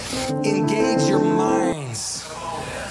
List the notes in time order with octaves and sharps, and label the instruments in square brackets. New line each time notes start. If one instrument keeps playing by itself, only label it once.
[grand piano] C4
D3
A3
E4
C4
D3
A3
E4
C4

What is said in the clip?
Engage your minds.